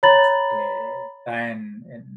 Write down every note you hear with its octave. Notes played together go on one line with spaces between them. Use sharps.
C#5 A#5 B5 A6 F#7